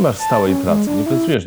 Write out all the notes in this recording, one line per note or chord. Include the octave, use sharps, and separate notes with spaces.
A5
C#4
G#3
D4
E4